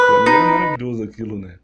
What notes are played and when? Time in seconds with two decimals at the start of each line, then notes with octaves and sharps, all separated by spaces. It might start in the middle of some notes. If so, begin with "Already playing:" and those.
Already playing: B4
0.26 D#4